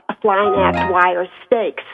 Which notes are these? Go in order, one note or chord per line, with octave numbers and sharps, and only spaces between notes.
F#5 D#6
F2
F5 G#5 A#5